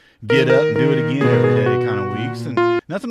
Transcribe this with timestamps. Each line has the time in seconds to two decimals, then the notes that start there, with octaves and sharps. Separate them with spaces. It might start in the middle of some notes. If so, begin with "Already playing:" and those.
0.30 D#3 A#4
0.50 A#4
0.75 D#3 A#4
1.21 B2 G#4
1.33 A#4
1.44 G#4
1.66 F#4
2.11 A#2
2.57 F4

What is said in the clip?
get up and do it again every day kind of weeks. And nothing